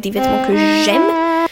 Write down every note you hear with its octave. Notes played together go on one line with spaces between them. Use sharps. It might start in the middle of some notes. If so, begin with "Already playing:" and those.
C4
D#4
E4